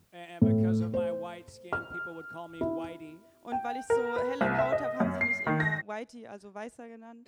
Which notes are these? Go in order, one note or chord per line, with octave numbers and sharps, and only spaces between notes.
A2
C5
F6
E4
G5
A#4
B4
C2
E5
D#5
F#2
C7
D#3
A#6